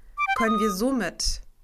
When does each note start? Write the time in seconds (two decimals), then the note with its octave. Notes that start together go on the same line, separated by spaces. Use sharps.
0.18 D6
0.27 G5
0.37 C6
0.47 D#6